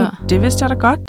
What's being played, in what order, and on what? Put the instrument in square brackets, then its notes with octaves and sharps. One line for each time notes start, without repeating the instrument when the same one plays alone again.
[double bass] F#1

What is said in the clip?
der, det vidste jeg da godt.